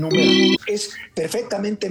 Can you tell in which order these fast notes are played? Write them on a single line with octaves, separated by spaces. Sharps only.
F#4 G3 C4 E4